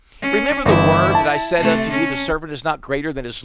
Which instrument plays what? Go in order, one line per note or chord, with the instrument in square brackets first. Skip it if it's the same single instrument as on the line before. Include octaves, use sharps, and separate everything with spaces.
[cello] C#4
[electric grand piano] G1 E3 [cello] E4
[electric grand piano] A5
[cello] C3 A3
C#4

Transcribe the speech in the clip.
Remember the word that I said unto you, the servant is not greater than his